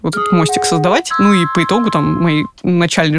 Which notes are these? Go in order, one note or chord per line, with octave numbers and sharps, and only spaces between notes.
G#4 D#6 F6
F#5
C6 E6 G#6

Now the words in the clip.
вот этот мостик создавать. Ну и по итогу там моей начальной